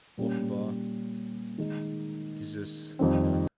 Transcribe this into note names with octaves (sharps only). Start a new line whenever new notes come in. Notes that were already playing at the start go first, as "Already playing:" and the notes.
A#2 G3 C#4
D#3 G#3 D#4
F2 D#3 G3 C4